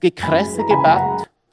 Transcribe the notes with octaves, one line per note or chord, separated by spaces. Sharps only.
F#2 G#5 B5
G#3
E3 A#5
C#3 G#5 B5
F#2
F#5 A#5
G#3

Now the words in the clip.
gibt Kressengebet,